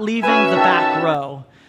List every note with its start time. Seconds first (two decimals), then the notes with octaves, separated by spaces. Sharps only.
0.23 C#4 F#4 B4 E5 G#5 E6
0.56 D#3 A4 A5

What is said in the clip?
leaving the back row.